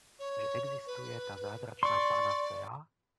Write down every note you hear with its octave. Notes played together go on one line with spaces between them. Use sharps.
C#5
B4
D5 C6 C#6